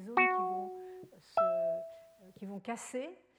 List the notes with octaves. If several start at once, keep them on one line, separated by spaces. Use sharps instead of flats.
F#4
E5